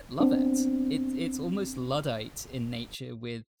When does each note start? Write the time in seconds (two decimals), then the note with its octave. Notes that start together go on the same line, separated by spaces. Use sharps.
0.20 B3 C4 D4